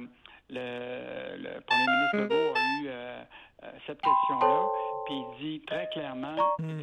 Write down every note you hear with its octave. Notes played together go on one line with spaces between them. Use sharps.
A5
F5
G#3
A#4
A5
G5 B5 C6
A4 C5 C#5 G5 A5 C6
D#5
D5 A#5 C#6